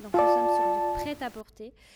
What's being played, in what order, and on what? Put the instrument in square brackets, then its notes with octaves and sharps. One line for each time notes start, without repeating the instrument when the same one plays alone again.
[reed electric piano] F4 D5 [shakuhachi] A5